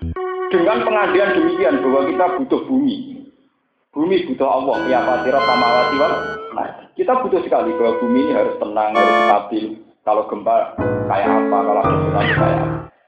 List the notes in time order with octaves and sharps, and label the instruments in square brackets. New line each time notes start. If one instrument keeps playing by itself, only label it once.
[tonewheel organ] E2
F#4
[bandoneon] D#2 G#3 F#6 [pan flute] E4
[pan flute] A4 [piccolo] C6
[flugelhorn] B4
[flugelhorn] A3 [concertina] F4 D5 C#6
[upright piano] A#1 G#2 B4
A3 C#4
F#1 D#3 D6 D#6
A#1 D#2 E4 C5 E6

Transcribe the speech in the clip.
dengan pengandian demikian bahwa kita butuh bumi, bumi butuh Allah, ya fatira samawati wal nah, kita butuh sekali bahwa bumi ini harus tenang, harus stabil. Kalau gempa kayak apa, kalau ada tsunami kayak apa.